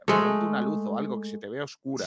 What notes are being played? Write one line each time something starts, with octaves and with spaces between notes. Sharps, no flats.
G#3 A3